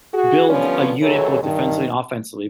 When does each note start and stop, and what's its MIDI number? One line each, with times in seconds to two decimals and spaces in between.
0.14 0.48 66
0.14 0.48 68
0.49 0.92 50
0.49 0.92 53
0.49 0.92 55
0.49 0.92 59
0.49 0.92 61
1.02 1.40 39
1.02 1.40 52
1.02 1.40 54
1.02 1.40 68
1.02 1.40 69
1.02 1.40 73
1.42 1.85 43
1.42 1.85 51